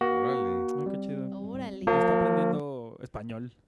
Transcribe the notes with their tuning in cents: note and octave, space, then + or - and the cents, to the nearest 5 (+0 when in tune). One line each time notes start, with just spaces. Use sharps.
A#3 +35 F#4 +20
G3 +0 C4 +0
F3 +30 A#3 -30